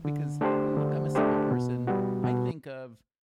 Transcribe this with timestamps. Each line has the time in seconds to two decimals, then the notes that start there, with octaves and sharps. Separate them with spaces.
0.05 D3
0.41 A3 D4 G4 C5
0.77 D3
1.15 A3 D4 G4 C5
1.51 B2
1.87 G3 B3 F#4
2.24 B2